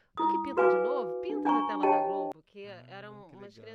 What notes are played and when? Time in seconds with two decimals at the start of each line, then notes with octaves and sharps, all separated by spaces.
0.17 E4 D#6
0.57 F#4 B4 F5 G#5 D6
1.30 D4
1.45 D4 G#5 A#5 C#6
1.83 G4 C#5 D#5 G5 A5